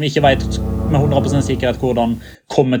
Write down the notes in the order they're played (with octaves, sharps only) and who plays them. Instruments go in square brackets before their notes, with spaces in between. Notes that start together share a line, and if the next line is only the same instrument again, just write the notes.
[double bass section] C2 F#2 A2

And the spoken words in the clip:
vi ikke vet med 100% sikkerhet hvordan kommer